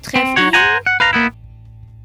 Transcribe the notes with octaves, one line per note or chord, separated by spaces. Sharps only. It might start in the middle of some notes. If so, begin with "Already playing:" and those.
C4
F#3 F#4 C#5
C5 D5 F#5 G#5 A#5
F#5
B4 F5 A#5
A#3 B3 E4